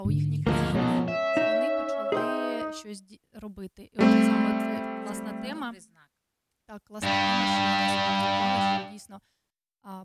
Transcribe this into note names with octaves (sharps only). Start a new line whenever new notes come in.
G#2 D3
D2 F3 G#3 A#3 A#4
B2 F#3 G#3 C#4
E5
D#4
D#4 G#4 C5 G5
G3 A3 C4
G2 G3